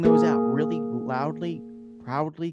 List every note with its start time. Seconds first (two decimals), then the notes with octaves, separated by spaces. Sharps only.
0.05 A#3 G#4 A#4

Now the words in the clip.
those out really loudly, proudly,